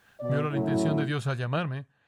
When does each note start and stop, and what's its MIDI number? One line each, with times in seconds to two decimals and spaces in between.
0.19 0.40 47
0.19 0.40 74
0.51 1.01 42
0.51 1.01 45
0.51 1.01 54
0.51 1.01 61
0.51 1.01 64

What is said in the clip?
violo la intención de Dios al llamarme,